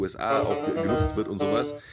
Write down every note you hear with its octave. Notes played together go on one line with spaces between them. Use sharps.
C#3
D3
D3
D#3
E3
D#3
D3